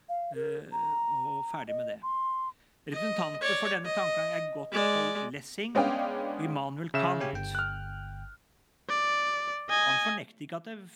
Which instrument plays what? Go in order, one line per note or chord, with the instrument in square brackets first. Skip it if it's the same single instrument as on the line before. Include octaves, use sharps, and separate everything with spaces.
[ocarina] F5
A#4
A#5
D#5
C6
[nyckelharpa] D#5
C#5 D5
D#5
G#3 D5
[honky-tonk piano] G#3 B3 C#4 D4 F5 G5
[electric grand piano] C#3 E5 E7
[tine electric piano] C#4 G4 G#5
G1 G5
[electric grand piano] F6 F#6
[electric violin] D5
D#5 G#5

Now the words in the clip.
eh, og ferdig med det. Representanter for denne tankegangen er Gotthold Lessing Immanuel Kant. Han fornekter ikke at det